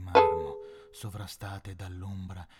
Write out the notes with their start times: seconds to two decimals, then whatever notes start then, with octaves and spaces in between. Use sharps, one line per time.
0.15 G#4 A4 B4